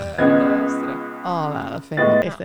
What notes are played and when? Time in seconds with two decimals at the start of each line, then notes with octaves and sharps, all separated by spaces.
0.18 C#2 C#3 G#3 B3 G#6
1.97 A2 G#3 B3 A6